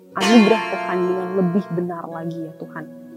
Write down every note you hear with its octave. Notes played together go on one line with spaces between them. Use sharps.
A3 A#3 F4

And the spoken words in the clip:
anugerah Tuhan dengan lebih benar lagi ya Tuhan.